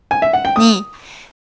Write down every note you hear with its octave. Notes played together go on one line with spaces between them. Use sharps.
G#5
E5
F#5
G5
D#6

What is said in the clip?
に